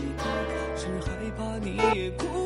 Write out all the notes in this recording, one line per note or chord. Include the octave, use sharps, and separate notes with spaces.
A2 D#3 C4 C5 D5
E4 A4 A#4 F#5